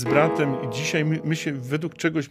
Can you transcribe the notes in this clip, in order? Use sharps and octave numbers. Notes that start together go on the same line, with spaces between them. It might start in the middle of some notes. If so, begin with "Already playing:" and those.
E3 G#3 A#3